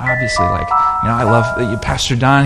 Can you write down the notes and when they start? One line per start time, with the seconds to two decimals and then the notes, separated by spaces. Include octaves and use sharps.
0.06 D#5 A6 B6
0.36 F5 B5 D6
0.70 F#5 A#5 B5 D6 E6
1.25 D#5 E5 G#5 B5 F6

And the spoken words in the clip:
Obviously, like, you know, I love uh, Pastor Don.